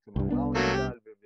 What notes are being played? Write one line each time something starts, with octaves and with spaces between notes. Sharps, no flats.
C2 G2
C2 B3 D4
F#3 A3 A#3
G4